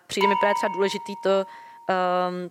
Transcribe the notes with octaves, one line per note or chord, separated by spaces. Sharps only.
A#5 B5 C#7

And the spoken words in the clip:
přijde mi právě třeba důležitý to, um,